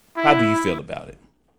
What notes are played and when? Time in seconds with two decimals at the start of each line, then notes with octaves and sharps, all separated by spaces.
0.16 E4